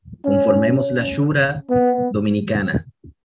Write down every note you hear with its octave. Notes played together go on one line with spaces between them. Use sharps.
C#4
B3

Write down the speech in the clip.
conformemos la Shura dominicana,